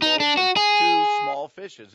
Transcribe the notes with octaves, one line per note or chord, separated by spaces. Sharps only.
D#4
D4
F#4
G#4